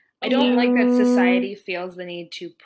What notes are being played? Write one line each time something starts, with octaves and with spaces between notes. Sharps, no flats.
B3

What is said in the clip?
I Oh, don't yeah. like that society feels the need to